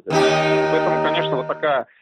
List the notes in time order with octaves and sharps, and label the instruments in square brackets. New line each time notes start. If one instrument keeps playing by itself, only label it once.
[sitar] D#2 D#4 G4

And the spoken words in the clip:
этого. И поэтому, конечно, вот такая